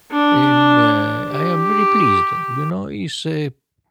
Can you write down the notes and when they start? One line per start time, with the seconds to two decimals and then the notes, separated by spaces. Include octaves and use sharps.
0.11 D4
1.30 G4